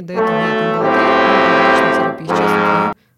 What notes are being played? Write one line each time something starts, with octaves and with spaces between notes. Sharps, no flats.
B1 A3
B1 A2 C4 G4
F2 G#2